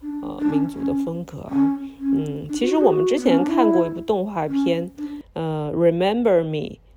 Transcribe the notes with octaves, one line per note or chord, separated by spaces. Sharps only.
D4
D4
C#4
C#4
C#4
C#4
D4
F#4
F#4
G#4
F#4
B3
C#4
D4
E4
C#4
D4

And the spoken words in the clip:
呃民族的风格啊，嗯，其实我们之前看过一部动画片，呃，Remember Me，